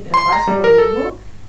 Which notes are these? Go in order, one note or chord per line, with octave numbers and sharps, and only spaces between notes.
C6
A#5
G3
A#4
A4